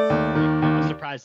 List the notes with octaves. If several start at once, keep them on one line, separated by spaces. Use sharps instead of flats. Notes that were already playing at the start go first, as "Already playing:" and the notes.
Already playing: A3 D5
D#2
D#3
D#2